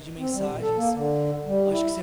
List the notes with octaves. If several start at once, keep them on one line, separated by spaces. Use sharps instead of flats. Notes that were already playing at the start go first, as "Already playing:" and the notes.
C4
G3
A#2
A4
A#3
D3
G3
E4